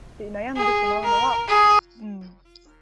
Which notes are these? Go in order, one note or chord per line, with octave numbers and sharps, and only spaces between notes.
G#4
A#4
G#4